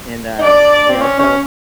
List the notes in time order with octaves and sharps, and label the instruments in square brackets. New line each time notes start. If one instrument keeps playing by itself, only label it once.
[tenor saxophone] D#4
[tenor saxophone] D4 [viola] D5
[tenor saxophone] C4
C#4
C#4